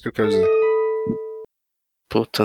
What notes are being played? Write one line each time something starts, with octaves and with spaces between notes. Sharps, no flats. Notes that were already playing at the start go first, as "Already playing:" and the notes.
A4
E5
D#5
D#6
B5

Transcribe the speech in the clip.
que eu quero dizer. Puta,